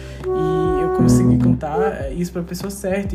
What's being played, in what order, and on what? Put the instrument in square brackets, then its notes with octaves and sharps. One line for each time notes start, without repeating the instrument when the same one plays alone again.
[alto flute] F#4
[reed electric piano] C#2 B2 G#3 B3
[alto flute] A4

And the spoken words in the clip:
E eu consegui contar isso pra pessoa certa.